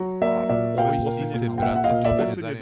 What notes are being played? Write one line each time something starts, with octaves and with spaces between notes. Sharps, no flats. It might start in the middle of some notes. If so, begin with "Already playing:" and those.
Already playing: F#3
A#3 D5 E5
A#2 D5 E5
A#2 F5 G5
A#3
A#2
G5
A#2 E5 F#5
F#5
D#5 F5
A#2
D5 E5
F#3